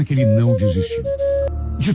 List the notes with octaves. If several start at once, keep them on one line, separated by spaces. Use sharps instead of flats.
C#5
C5
C5
A#4
A#4
C#5
C#5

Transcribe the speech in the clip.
é que ele não desistiu. De